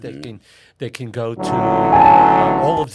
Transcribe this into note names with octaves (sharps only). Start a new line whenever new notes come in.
A1 D3 F#3
G#5 A5